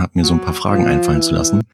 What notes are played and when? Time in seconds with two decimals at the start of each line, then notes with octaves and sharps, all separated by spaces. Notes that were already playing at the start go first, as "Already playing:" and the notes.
0.22 F#3
0.69 F3
1.14 E3